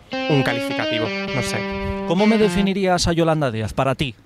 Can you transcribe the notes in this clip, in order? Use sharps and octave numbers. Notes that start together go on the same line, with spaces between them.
C4
C#4
C#4
D#4
G3
G3
G#3
F3